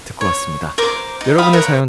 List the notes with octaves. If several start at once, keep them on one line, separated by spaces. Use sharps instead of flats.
C#5
A#4 C5 D6
D#4
E5 F5 B5 D#6
A#4 B4 C#5